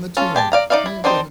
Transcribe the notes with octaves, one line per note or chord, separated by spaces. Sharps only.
C#4 F4 A4
G#3 G4 G#5 A5
D5 F5 A#5
D#4 A4 D5 E5 F5
E4
C4 D4 D#4 G4 C5